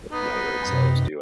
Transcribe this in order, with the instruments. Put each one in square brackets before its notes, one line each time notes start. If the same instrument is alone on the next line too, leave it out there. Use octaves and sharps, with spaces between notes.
[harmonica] B3 D#4
[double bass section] F#2 C3